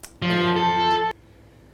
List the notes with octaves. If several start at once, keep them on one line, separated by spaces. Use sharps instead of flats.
F3
A4